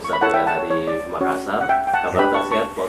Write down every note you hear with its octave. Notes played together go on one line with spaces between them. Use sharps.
C#6
B5
E4 A4 C#5 F#5 A5
E5 G5
F#5 A5
C#5
C#5
D5
C#4 F#4 C#5
F#5
E5 G5
G5
F#5 A5
D4 G4 B4 G5 B5
A5 C#6
A5 C#6